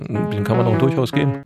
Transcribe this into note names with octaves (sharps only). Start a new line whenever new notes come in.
G#3
F#3
E3
C#3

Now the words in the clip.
den kann man auch durchaus geben.